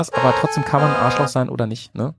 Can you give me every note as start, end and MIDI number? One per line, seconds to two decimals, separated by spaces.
0.13 0.41 69
0.13 0.41 70
0.13 0.41 72
0.13 0.41 73
0.13 0.41 80
0.13 0.41 82
0.44 0.71 69
0.44 0.71 80
0.77 1.25 59
0.77 1.25 72
0.77 1.25 75
0.77 1.25 80
0.77 1.25 89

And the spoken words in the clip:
das, aber trotzdem kann man ein Arschloch sein oder nicht, ne?